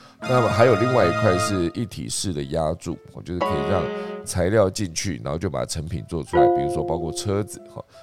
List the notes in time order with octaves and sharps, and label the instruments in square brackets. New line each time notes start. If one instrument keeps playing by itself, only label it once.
[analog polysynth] A2 F5 D#6 [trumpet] D#5
[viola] F#3 G#3 [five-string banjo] F#4 C#5 B5
[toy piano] F4 C5 F5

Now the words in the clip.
那么还有另外一块是一体式的压铸，我就是可以让材料进去，然后就把成品做出来。比如说包括车子哈，